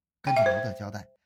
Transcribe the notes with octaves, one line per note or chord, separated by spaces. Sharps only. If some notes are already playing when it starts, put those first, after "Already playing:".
G5
E5
C5